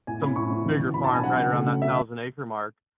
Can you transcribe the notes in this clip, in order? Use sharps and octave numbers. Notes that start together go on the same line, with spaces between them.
A2 G#5
C#4 B5
A2 C#6
C#4
E2
E2
B2 B5
A5
D4
G#5
F#3 F#5
C#3
A3
C#4
B2 E5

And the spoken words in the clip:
some bigger farms right around that thousand acre mark.